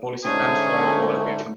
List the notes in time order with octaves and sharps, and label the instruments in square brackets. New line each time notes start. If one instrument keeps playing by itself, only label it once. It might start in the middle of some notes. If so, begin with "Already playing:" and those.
[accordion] G#2 D3 A3 [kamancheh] C#4 [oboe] G#4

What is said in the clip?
policy transfer, global education